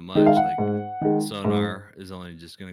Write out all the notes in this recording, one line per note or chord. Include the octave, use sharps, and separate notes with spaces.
D#3 G#3
F5
F#5
G#2
D#3 G#3
G#2